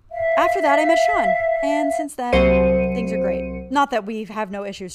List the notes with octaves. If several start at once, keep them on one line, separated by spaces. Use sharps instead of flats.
E5 F5
C2 F#3 C5 C#7 D#7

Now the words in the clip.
after that, I met Sean. And since then, things are great. Not that we have no issues.